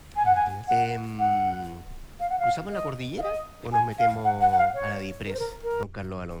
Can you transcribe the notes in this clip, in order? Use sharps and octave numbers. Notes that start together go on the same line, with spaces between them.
G#5
F#5
G#5
F#5
F#5
F5
F#5
F5
D#5
F5
D#5
G#5
F5
F#5
F#5
F#5
F5
C#5
A#4
C5
A#4
A#4